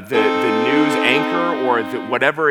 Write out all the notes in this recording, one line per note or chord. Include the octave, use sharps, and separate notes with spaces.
C4 D#4 A4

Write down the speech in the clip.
the the news angle anchor or the, whatever